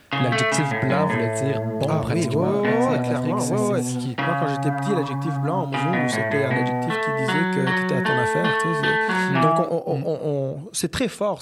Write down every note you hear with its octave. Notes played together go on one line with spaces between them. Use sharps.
C#3
A3
C#3
A2
F#2
A2
B2
C#3
C#3
B2
A2
A2
B2
A3
F#3
F#3
A3
A3
A3
F#3
E3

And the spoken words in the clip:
l'adjectif blanc voulait dire bon Ah oui, pratiquement. là, ouais, en clairement, Afrique, ouais, qui Moi, quand j'étais petit, l'adjectif blanc en Muzungu, c'était un adjectif qui disait que tu étais à ton affaire. Mm. Donc, on, on- on- on- c'est très fort.